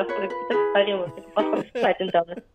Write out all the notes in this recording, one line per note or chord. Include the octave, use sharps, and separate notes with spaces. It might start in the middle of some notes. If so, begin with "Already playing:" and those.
Already playing: F4 A#4
B4 C#5
B4
E4 G#4 B4
D#4 G4 B4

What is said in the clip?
Eu falei, puta que pariu, eu tenho que passar a bicicleta então, né?